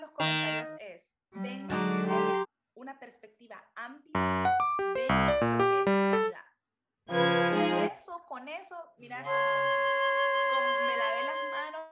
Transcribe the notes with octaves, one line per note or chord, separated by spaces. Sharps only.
D#3
G3
D3 F#3 G#3 D#4 F#4 D6
G4 A#5 C6
F#2
F#5
D6
G4
C5
C2
D5
A#2
G4
G3
A4
C#3 F3 B4 G#6
G#3 D#4 G#4
C#5 C6